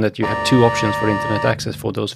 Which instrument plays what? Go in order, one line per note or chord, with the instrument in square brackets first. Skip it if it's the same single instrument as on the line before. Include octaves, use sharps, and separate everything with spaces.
[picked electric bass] G1 D2 [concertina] D5 A#5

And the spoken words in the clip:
that you have two options for internet access for those